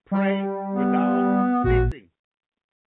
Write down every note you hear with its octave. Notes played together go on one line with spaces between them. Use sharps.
G3
B3
A1 A#2 F#4